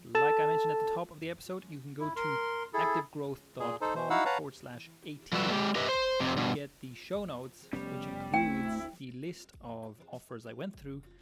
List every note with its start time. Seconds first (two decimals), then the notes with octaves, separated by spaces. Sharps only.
0.15 A4 A5
2.00 E4
2.16 A#4 C6
2.74 E4 G#4 A4
3.60 A#2 G#4
3.81 D#4 A4 C5
3.95 B2 C5
4.10 D#4 E4 F#4 F5 F#5 E6
4.25 B4 C#5 F5 F#5 A5 A#5
5.33 F3 G3 A3 F#4 B4 E5
5.50 G#3 G4
5.75 G4 B4 D#5 E5
5.89 C5
6.20 F2 C3
6.37 G2 B2
7.73 F1 G3 B3 C#4
8.34 D2 A3 C4 E4 G5